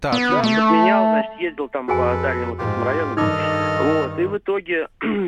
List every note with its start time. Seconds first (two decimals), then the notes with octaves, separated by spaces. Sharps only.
0.12 B3
0.44 A3
1.88 F2 F#4 G#4 A4 B4 G#5
2.58 G#2 F4 G4
3.17 G2 D#3 D#4 A4 D#5 D6 F6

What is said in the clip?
Так, да, и... подменял, значит, ездил там по дальним вот этим районам. Вот, и в итоге